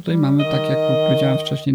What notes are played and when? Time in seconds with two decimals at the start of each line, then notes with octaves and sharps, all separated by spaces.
0.04 G3
0.40 D#3 D#5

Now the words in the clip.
tutaj mamy, tak jak powiedziałem wcześniej,